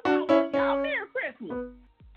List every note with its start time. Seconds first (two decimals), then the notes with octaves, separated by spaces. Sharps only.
0.05 D4 F#4
0.29 C#4 E4
0.54 C#4
1.50 B3